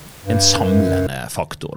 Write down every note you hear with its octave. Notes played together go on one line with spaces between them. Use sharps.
G2
F#2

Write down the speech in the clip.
en samlende faktor.